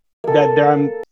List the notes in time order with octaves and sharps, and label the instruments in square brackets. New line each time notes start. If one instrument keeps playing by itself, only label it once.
[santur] A#3 A4